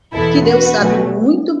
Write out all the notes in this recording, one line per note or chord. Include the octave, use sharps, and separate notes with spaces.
E2 B2 B3 E4 A4
F#4 B4
B2 F#3 A3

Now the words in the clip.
que Deus sabe muito